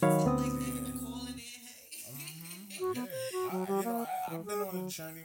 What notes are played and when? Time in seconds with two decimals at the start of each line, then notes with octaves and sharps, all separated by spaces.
0.02 D#3 F#3 C#5 F5 B5
0.25 D2 B3 C4 D#6
2.80 F#4
2.95 B3
3.10 C5
3.32 F#4
3.51 F#3
3.68 G3
3.84 A#3
4.07 F#5
4.30 E3
4.45 G#4
4.71 F#3